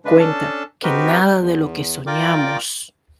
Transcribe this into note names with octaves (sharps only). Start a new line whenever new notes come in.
C#3 G#3 D4 B4
C#4 D4 A4 A5
C4 D#4 F#4 G4 A#4 B4
E2
F4 A#4 D5 G5 D6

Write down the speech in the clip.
cuenta que nada de lo que soñamos